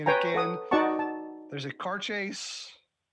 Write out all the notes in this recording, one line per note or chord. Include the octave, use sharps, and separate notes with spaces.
B4 C#5 G5 G#5 A#5
A4 F#5 D#6
D#4 F#4 D5 F#5 A5 C#6
A5